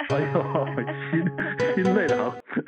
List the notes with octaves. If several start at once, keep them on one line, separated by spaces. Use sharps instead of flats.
C#3
B3
B3
B3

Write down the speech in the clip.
哎呦，心心累的好，